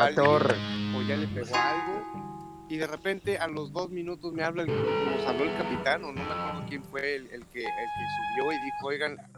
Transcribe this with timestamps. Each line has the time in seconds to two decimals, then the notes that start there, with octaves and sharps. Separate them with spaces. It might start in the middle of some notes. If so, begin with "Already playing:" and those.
0.24 G#2 D#4
1.53 E4 F#4 F#5 G#5 C6 D#6
4.68 G#2 C3 A4
4.85 B4 A#5
5.06 B3 G#4 E5
6.16 F2
7.64 G#5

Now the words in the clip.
a alguien, torre. o ya le pegó a algo y de repente a los dos minutos me habla, el, nos habló el capitán, o no me acuerdo quién fue el, el, que, el que subió y dijo, oigan,